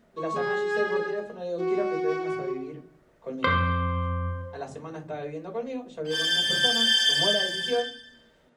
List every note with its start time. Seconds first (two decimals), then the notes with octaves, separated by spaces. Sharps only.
0.17 C#6
0.34 G#4
1.57 F#4
3.44 F2 C5 D6
6.11 G6 A6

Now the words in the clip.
Y la llamé a Giselle por teléfono y le digo, quiero que te vengas a vivir conmigo. A la semana estaba viviendo conmigo, ya vivía con otras personas, tomó la decisión